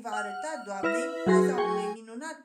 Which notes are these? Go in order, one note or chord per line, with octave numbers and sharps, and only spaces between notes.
F#5 F6
E4 B4 E5 F6 A#6
F#3 F#4 G#4 C6 A#6
G#4 G5 G#5 C#6